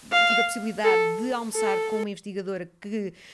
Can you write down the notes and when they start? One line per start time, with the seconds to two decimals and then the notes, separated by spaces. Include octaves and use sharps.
0.12 F5
0.84 A4
1.55 A4